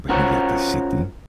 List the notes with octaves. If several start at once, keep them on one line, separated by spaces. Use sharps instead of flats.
C#4 F4 F#4 A#4 C5 C#5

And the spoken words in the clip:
παιχνίδια της City,